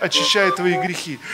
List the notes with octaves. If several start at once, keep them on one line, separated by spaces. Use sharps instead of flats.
D4 A4 C5 C6
F#4 C5 D6
G5
F#4 C5 F#5